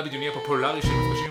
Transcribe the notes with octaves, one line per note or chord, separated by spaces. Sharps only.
A4
B1 D#3 A#4 B5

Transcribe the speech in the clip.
הבדיוני הפופולרי של מפגשים